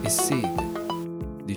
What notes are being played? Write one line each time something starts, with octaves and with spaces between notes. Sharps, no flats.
E5
F#4
E3
G5
A5
G#3
B5